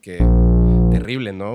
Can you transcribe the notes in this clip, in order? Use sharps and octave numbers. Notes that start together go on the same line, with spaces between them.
A#1